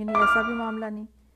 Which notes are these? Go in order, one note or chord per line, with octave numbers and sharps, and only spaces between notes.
E5
D6
F6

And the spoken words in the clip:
یعنی ایسا بھی معاملہ نہیں۔